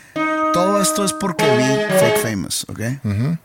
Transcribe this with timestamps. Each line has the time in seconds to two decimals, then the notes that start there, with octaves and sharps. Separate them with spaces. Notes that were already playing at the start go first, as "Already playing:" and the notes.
0.16 D#4
1.39 G#3
1.89 F#3
2.01 G#3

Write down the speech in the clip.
Todo esto es porque vi Fake Famous, ¿ok?